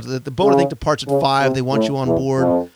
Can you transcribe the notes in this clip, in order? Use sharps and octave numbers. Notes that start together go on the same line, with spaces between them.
C#3
C#3
C3
A2
E2
F2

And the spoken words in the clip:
The, the boat I think departs at five. They want you on board